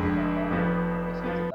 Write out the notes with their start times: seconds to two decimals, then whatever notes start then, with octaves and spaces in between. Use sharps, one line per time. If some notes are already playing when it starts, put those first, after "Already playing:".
Already playing: F1 F2 D3 G#3
0.50 F1 F2 F3 B3
1.24 F3 B3